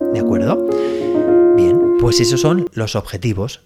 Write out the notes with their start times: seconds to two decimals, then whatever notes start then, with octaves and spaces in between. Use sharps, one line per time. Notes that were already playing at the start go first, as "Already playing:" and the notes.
Already playing: C#4 D#4 F4
0.12 A#3
0.31 C#4
0.50 F4
0.69 G#4
0.88 G#4
1.01 F4
1.15 D#4
1.28 F4
1.82 F4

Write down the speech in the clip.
¿De acuerdo? Bien, pues esos son los objetivos.